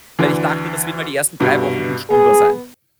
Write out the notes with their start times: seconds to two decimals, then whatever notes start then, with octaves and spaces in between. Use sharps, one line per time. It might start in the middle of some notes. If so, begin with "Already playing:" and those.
0.19 D2 D3 E3
1.40 C2 G2 B2
2.10 B3 G#4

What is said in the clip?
weil ich dachte, das wird mal die ersten drei Wochen unspielbar sein.